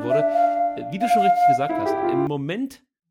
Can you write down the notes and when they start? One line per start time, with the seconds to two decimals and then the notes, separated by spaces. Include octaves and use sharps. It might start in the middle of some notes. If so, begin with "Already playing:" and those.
Already playing: D4
0.10 E5
0.33 F5
1.01 F5
1.18 F5
1.36 F5
1.69 E4
1.85 G4
2.03 F4